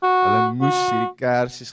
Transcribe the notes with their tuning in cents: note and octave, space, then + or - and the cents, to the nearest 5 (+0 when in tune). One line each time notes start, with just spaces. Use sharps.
F#4 -10
F#4 -30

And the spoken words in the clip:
Hulle moes hierdie kersies